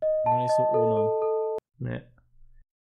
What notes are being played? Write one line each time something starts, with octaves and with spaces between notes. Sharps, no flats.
D#5
A5
D#5
A4
A4
A4